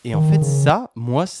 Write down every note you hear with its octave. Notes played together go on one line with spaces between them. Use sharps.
D#3
C#3